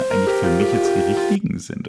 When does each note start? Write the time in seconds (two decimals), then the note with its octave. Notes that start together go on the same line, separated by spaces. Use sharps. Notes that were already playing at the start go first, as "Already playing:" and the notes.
Already playing: C5
0.10 A#4
0.27 G4
0.43 F4
0.61 G4
0.72 F4
0.85 G4
1.17 F4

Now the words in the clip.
eigentlich für mich jetzt die richtigen sind?